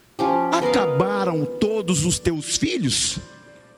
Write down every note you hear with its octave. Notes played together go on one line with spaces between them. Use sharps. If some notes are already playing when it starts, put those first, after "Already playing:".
F3 C#4 G4
B3 A#4 D#5 F5